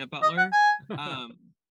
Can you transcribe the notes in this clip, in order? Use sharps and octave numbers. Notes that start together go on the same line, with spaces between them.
D#5
F#5
G#5